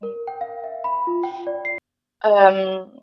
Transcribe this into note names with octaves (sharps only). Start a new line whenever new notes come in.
A#4
G5
F5
E5
B5
F4
G5
D5
C7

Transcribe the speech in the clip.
Euh,